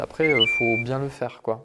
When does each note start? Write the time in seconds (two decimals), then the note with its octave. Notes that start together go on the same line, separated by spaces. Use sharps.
0.23 C7
0.29 C#7
0.34 C7
0.40 F#7
0.46 D7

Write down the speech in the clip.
Après, il euh, faut bien le faire, quoi.